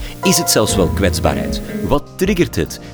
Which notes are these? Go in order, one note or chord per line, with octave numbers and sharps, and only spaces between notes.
A4 B4 C5 F5 B5
E2 A2 F3 G#3 A#3
D#3 E3 G#3 A#3 C#4
G#3 A3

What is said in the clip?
Is het zelfs wel kwetsbaarheid? Wat triggert het?